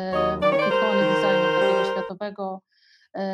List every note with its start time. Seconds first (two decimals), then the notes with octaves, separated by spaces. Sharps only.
0.12 D#2 C#5 D#5
0.41 D#3 D5
0.51 C#5
0.59 C5 D5
0.70 G3 A#4 C5
1.01 D#3
1.30 D#3
1.59 G3